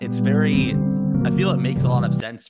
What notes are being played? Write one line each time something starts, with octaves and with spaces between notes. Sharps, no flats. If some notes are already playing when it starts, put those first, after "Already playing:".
Already playing: A#2 G3 B3
D3 G3 C4
C#3 F#3 A#3
C3 E3 G3